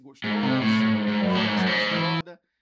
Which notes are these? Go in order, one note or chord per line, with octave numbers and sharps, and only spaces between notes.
G#2
C3
A2
A2
G#2
G#2
F#2
A2
G#2
F#2
G#2
E3